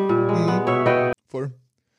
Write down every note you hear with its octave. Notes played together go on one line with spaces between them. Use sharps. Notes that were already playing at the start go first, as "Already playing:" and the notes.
Already playing: G3 D#5 G5
A#2
G#3
B3
B2 C#5 E5
B3 D#5 G5